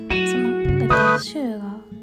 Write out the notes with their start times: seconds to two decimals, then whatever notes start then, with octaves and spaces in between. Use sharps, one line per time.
0.10 F#3 F#4 D#7 E7
0.65 G2 C#3
0.90 D3 A3 B4 D#6 G6